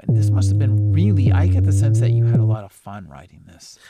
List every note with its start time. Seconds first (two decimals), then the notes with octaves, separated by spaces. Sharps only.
0.09 A2
0.19 G#2
0.36 G2
0.54 G#2
0.91 G2
1.01 G#2
1.14 G2
1.27 F#2
1.62 G2
1.81 A2
1.98 A#2
2.35 A2